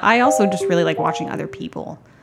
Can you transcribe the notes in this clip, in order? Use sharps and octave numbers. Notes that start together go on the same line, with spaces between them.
C5 D#5 G5
G4
A#4 F5 G#5
G4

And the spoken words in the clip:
I also just really like watching other people.